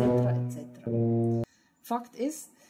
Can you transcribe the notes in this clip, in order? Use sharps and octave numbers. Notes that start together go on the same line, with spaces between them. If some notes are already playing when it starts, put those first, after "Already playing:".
Already playing: B2
A#2